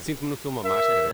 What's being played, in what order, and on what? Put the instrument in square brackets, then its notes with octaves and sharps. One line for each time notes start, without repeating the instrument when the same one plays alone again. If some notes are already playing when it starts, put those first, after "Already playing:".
[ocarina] A#4 [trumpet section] E5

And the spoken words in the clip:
Sinto-me no filme A Máscara,